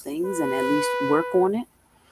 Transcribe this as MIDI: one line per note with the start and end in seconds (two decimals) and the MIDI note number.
0.25 1.47 71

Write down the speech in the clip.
things and at least work on it.